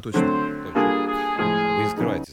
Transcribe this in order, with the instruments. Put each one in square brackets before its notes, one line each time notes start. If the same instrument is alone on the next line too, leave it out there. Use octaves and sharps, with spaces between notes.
[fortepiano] D3 F#3 A3 C4 [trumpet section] C5
[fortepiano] G3 A#3 D4 F4 A4 [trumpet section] G#4
[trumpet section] G#4
[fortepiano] A2 F3 G#3 [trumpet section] G#4
[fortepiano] C#3 F#3 B3 D#4 G#4